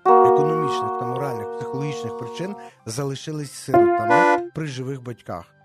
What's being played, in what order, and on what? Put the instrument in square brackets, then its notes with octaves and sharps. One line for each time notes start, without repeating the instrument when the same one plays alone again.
[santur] A#3 F#4
[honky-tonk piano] F4
[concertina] D4 B4